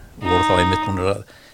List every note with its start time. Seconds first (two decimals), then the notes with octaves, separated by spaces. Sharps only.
0.24 D#4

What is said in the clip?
voru þá einmitt múnir að